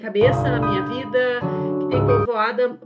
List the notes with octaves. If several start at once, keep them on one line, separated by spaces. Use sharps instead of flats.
G1 C2 A#2
B5 D#6 G6 G#6
D3 F#3 C#4 D4
C#2 G#2 G3 E6
C#6 D#6 G6 C#7 D7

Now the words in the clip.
cabeça, a minha vida, que tem povoado,